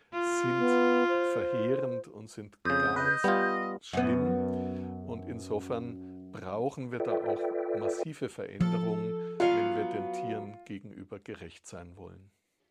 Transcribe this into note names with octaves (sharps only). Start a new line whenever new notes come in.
F4
B3
C5
F2 C#3 D#6 G6
B4 D#5
G3 B3 F4
F#2 B3
F4 A4 B4 D5 E5 G5
F3 A4
F#3 B3 F4 F5